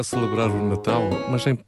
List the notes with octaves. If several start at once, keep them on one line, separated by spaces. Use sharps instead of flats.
F#4
G#2
E3
C#4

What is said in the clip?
a celebrar o Natal, mas em